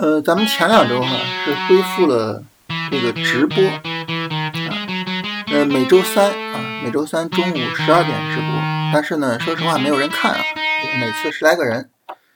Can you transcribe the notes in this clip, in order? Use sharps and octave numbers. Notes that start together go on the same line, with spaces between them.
C#4
G#3
E3
F#3
E3
F#3
E3
D#3
E3
E3
D#3
E3
G#3
F#3
F#3
G#3
A3
C4
A3
F#3
E3
D#3
E3
E3
G#3
E4
E4
D#4
D#4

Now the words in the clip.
呃，咱们前两周哈是恢复了这个直播啊，呃，每周三啊，每周三中午十二点直播，但是呢，说实话没有人看啊，就每次十来个人，